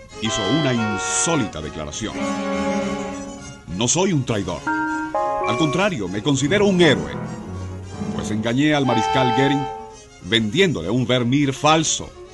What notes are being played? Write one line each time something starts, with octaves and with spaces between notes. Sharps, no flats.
G4 E5 C6
F#4 A#4
G3 G#3 C#4
D#4 A#5 F6 G6
C#5 D#5 G#5 C6
F#4 D#5 C#6 D7
A1 D2 A2 C3 E3
D3 D#3 F#3 G3 A3 B3
B2 E3 F3 G#3 A3
F#2
C#2 G#2 D3 E3 G3 A3
A4 G5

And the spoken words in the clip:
hizo una insólita declaración. No soy un traidor. Al contrario, me considero un héroe. Pues engañé al mariscal Goering vendiéndole un Vermeer falso,